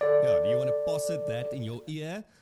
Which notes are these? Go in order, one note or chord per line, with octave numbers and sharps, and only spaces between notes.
A4 D5